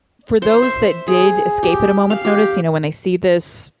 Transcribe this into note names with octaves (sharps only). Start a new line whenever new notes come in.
C5
E5
G#4
G4
F5
G4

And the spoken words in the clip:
For those that did escape at a moment's notice, you know, when they see this